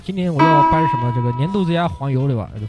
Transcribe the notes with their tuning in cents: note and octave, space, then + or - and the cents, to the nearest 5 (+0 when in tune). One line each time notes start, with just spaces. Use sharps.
E4 -30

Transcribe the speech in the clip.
今年我要搬什么这个年度最佳黄油对吧？